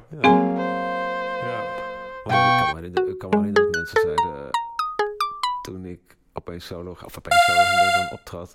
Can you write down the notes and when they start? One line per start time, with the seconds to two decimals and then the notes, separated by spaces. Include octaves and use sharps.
0.24 F#3 A#3 C4 G#4 F5 G#5
0.57 C5
2.29 B2 F5 G5 C#6
2.97 F#4
3.33 G#3
3.56 G#4
3.74 F#6
3.96 A4
4.18 A#5
4.54 A#5
4.79 D#6
4.99 G#4
5.20 D6
5.43 B5
7.31 F5